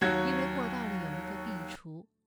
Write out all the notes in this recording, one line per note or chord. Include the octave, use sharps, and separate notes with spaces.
D#2 F#3 F#4 C#5 G#6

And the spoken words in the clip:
因为过道里有一个壁橱，